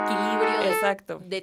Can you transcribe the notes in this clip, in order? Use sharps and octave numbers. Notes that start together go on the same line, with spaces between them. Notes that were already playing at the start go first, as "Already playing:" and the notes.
Already playing: G#3 D#4 F#4
A4
A4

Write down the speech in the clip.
equilibrio de, Exacto. de